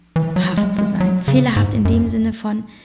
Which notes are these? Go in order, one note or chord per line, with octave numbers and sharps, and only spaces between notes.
E3
F#3
G#3
G#3
F#3
C#3
G#2
F#2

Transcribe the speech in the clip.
fehlerhaft zu sein. Fehlerhaft in dem Sinne von,